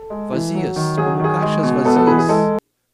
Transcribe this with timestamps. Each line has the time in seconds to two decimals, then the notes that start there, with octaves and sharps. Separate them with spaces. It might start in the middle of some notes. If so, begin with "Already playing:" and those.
Already playing: A4
0.10 G#3
0.32 E3
0.54 F#3
0.76 D#3
0.98 F#3 G#4
1.19 D#3 G#4
1.42 G#3
1.63 B2
1.85 B3 A4
1.96 A4
2.07 E3 G#4 B4
2.18 G#4
2.29 G#3 A4